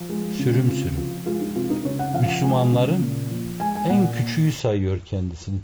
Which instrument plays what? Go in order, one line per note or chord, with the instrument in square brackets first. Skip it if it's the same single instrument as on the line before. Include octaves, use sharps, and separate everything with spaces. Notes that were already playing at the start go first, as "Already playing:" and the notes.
Already playing: [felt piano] F3
G#3
C#3
C3 F4
F3 F4
G#3 F4
D#4
C3 F4
D#4
C#3 C#5
F#5
F3 F5
F#5
G#3 G#5
C#3
A#2
F3
G#3 G#5
G#5
A#2 F#5